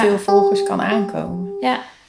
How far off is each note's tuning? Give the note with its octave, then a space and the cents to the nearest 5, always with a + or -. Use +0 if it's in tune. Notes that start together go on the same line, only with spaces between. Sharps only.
G4 +20
G4 +30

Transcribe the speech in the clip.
veel volgers kan aankomen. Ja.